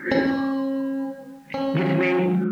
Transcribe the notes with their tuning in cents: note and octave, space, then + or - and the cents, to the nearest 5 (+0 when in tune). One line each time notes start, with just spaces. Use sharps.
C#4 -40
C#4 -35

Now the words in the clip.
جس میں